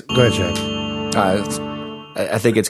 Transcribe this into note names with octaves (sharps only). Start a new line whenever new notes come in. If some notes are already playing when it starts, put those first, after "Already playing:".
D2 G2 D3 E3 A3 C#6 F7 G7